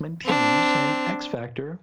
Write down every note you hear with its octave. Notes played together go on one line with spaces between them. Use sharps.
C4 D4